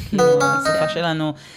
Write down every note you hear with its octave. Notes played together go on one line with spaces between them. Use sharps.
B3
C#4
D#4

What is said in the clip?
כאילו, השפה כן. שלנו